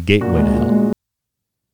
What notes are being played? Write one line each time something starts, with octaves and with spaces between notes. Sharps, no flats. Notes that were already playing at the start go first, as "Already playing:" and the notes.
A#2 F#4
G#3
A#2
G#3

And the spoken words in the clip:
gateway to hell.